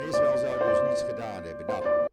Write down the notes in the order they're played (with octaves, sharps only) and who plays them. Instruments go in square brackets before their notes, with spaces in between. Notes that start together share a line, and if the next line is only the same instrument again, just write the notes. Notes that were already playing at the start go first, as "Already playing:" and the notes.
Already playing: [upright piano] C5
D5
D5
C5
D5
C5
D5